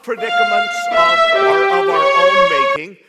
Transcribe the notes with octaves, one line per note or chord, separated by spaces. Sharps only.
F5
E5
G4
C#5